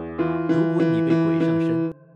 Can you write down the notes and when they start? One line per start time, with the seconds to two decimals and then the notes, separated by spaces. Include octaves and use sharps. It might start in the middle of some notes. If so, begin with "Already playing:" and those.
Already playing: E2
0.18 E3 F4
0.49 E3
0.80 E3
1.10 E3
1.41 E3